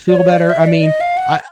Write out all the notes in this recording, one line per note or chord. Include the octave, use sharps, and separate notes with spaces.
D5
C#5
D5
E5
D5
D5
D#5
F5
F#5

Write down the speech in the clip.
feel better? I mean, I